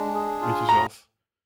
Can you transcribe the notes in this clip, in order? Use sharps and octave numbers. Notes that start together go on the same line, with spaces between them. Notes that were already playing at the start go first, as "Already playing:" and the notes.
Already playing: G#3 D4
G#4
F4
F#4 A#5